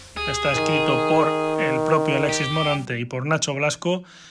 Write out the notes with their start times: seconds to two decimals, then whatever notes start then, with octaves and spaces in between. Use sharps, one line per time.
0.17 G#4
0.55 D#3
2.29 G4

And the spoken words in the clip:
Está escrito por el propio Alexis Morante y por Nacho Blasco